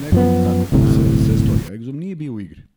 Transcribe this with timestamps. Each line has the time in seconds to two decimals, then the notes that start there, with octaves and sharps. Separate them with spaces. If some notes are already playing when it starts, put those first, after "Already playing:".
0.12 F#2 F3 B3
0.72 D1 G1 A2 C3